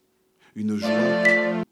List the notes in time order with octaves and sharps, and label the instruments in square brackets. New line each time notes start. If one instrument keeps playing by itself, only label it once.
[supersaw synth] F3 A3 F4 [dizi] D5
[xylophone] B6